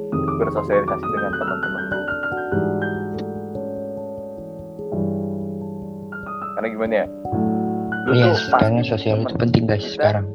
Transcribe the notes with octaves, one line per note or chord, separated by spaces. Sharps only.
F2 C3 D#3 D#6
D6
C#6
C6
C#6
D6
D#6
G6
F#6
E6
F6
F#6
G6
F#6
F6
F6
G6
G#2 E3 G3 F#6
G6
G2 E3 G3
F6
D#6
E6
A2 F#3 A3
F#6
F6
F#6
G6
F6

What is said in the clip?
bersosialisasi dengan teman-teman lu karena gimana ya? Lu Iya, tuh pasti sosial itu penting guys kita sekarang.